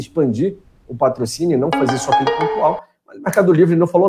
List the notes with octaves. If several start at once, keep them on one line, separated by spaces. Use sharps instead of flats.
C#4
G5
G#5
A#4
A4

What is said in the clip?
expandir o patrocínio e não fazer só aquele pontual, mas o Mercado Livre não falou